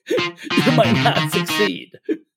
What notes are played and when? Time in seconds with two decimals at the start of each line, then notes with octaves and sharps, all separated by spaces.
0.20 F3
0.52 F3
0.61 D3
0.69 D#3
0.84 A#2
0.95 C3
1.01 D3
1.16 D#3
1.34 F3
1.50 D#3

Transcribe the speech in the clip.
you might not succeed.